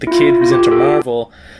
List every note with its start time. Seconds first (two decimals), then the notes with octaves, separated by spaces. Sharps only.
0.07 E4
0.11 F4
0.27 F4
0.41 F4
0.52 G4
0.71 A4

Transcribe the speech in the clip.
the kid who's into Marvel